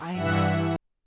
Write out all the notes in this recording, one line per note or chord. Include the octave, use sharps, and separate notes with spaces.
G2 E3 E5 F#5